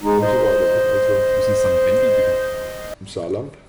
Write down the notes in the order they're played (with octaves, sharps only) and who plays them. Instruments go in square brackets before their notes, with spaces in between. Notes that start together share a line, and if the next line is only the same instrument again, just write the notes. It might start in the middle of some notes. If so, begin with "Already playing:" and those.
[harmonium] G#3 D#4
[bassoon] C5 [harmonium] D#5